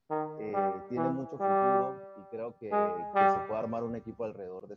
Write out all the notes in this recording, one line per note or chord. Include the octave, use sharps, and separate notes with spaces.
D#3
G3
E3
G3
G#3
G3